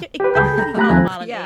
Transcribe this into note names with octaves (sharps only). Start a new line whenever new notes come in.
G4 B4
C#2 G#4 A4 G5 B5 G6
A#5
A3 G4 A#5 B5 F#6
D#2 F3 C4 G#5 A#5